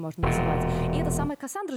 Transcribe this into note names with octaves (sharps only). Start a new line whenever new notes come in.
E1 A#2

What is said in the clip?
можно называть. И эта самая Кассандра